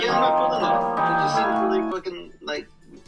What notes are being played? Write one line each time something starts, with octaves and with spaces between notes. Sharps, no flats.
D#3 F3 C4
C#5
F3 G3 A#3
G3 D#4 G4 G#5
A3 E4 F5 G#5
F#4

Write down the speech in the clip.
Yeah, I'm not feeling that. It Uh-huh. just seems really fucking like